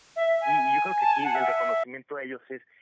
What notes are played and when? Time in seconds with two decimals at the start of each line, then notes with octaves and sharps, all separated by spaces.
0.16 E5
0.41 G#5
1.00 A5
1.13 G#5
1.24 F#5
1.35 E5